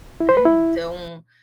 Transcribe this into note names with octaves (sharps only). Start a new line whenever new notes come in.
E4
C5
B4
E4